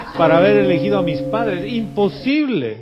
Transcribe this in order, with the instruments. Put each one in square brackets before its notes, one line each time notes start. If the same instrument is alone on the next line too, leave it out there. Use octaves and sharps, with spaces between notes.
[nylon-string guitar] C#3 [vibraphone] D4 C5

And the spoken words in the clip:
para haber elegido a mis padres. Imposible.